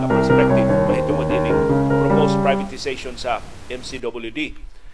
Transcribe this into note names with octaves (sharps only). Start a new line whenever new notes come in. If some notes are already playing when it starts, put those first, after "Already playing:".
Already playing: C3
C2 A#4
C3 A#4
C2 C#5
D#2 C#5
D#2 C5
D#2 C#5
D#2 C#5
C#2 A#4
C#3
C#3 A#4
G3